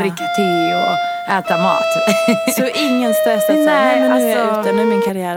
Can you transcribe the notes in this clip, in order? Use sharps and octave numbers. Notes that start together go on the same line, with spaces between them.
F5
E5
E5
D#5
D#5
A#4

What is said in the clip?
dricka te och äta mat. Så ingen stress att nej, nej men nu alltså, är jag alltså- ute, nu är min karriär